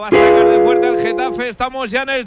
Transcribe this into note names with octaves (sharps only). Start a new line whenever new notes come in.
F4 G#4 B4 F5